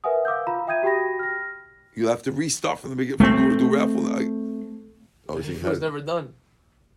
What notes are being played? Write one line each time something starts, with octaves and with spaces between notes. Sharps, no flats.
A#4 B4 E5 F#5 G#5 D#6
F5 D6 E6 G6
F4 F5 A#5 B5
E5 G5 D#6 G6 G#6 D#7
F#4 G4 G5 B5 A#6
F6 A#6
A3 B3 C4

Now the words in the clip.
You'll have to restart from the beginning from do do raffle. I, Oh, he's saying It was never done.